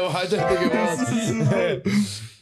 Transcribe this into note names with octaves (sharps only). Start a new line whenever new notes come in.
A#3 G4 C5 E5 F#5
C5 E5 C6
B4 D#5 A5
D5 F5
E5
A#3 D#4 E4